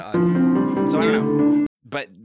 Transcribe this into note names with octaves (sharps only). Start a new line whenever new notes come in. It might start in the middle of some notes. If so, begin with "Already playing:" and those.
F3
C4
G3
G3
A3
D3
D4